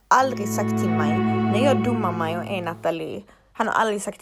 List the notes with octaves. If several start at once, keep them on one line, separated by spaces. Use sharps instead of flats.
A2 F#4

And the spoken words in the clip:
aldrig sagt till mig när jag domar mig och är Nathalie, han har aldrig sagt